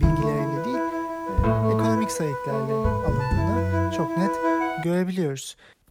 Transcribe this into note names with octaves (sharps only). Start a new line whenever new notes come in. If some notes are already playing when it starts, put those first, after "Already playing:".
D#3 E4
A3
E4
B4
E4
E4
E4
B4
G#2
A2 A3
A3
E4
B4
B4
B4
A3
A3
G#2 B4
B4
A2
A5
F#2
E4
B4
E4
E4
E4
B4
E4
F#5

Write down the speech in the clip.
bilgileriyle değil, e, ekonomik sayıklarla alındığını çok net görebiliyoruz.